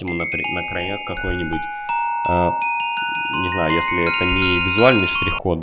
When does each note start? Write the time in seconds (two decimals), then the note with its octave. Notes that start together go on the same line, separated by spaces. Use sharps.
0.08 C7
0.20 C#7
0.32 D#7
0.44 G#5 F7
0.80 G#5 F7
1.17 F#6
1.53 G#5
1.89 A#5
2.25 A#5
2.61 A#5 D#7
2.80 F7
2.97 F#6 F7
3.15 D#7
3.25 F7
3.33 C6 D#7
3.52 A#6
3.70 C6 C7
3.88 C#7
4.07 F6 D#7
4.14 F7
4.22 D#7
4.29 F7
4.37 D#7
4.42 F6 F7
4.52 D#7
4.61 F7
4.68 D#7
4.76 F7
4.78 F6
4.85 D#7
4.92 F7
4.99 D#7
5.07 F7
5.15 C#6 D#7
5.23 F7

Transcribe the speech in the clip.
ему на, на крайняк какой-нибудь, э, не знаю, если это не визуальный штрих-код,